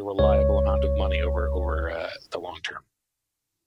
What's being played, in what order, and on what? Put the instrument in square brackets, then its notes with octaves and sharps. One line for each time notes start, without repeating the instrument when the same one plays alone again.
[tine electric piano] C#2 C#5